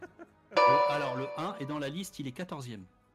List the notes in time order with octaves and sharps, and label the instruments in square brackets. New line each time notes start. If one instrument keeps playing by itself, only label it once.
[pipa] F#3 B4 D5